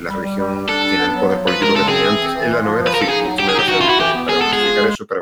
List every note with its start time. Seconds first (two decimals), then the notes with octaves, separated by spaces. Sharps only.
0.09 G3
0.23 G3
0.39 G3
0.53 G3
0.69 D4 A4
0.83 D4
0.99 B3
1.14 F#3
1.28 F3
1.44 F3 B4
1.59 G#3 A#4
1.74 C#3 A4
1.88 C4 G#4
2.04 E3
2.19 C4
2.35 E3
2.49 G#3
2.64 F3
2.79 F3
2.87 B4
2.94 F3 A#4
3.02 A4
3.09 D#4 G#4
3.24 F#3
3.39 F#3 G4
3.49 G#4
3.54 D#4
3.59 G4
3.69 E3 F#4
3.81 F4
3.84 E4 F#4
4.00 E3 G4
4.15 B3
4.29 B3 G#4
4.41 G#3 A4
4.53 G#4
4.60 F3
4.74 G#3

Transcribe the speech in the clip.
la religión tiene el poder político que tenía antes. En la novela sí, y esto me va a servir también para justificar eso, para